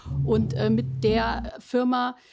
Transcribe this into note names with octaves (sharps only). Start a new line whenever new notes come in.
D#1 C#3
F#2 A2 C3 E3
A#1 G#3 A#3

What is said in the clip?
Und äh, mit der Firma